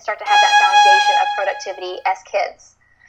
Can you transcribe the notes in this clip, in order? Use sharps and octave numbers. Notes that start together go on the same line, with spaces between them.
G#5
G#5